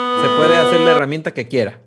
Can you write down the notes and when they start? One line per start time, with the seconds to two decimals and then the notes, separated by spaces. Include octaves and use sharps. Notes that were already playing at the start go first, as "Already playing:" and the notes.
Already playing: B3
0.16 A2
0.40 F3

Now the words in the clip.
se puede hacer la herramienta que quiera.